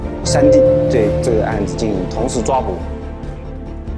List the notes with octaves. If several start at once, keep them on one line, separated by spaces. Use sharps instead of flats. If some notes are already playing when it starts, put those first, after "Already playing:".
D#1 C5